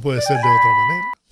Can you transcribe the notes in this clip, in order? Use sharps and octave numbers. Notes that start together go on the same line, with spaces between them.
D5
G5
G#5
B5